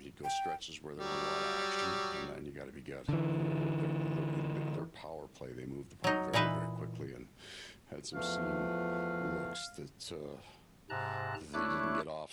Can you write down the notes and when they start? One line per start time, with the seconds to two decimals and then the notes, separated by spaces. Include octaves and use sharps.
0.24 G5
0.99 F#3 G3
3.09 D3 E3
6.04 F#3 D#4
6.33 A#2 E3 D#4 B4 E5
8.15 E2 E3 F3 A3 F5
10.90 G#2 C3 A5 A#5 F#6
11.54 A3 D4 E4 C#5 D6 F#6